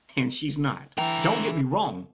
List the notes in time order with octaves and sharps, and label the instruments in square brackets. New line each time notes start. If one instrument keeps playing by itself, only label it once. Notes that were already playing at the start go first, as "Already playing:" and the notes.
[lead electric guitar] D3 A#5 [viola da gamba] E3 [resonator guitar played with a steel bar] G5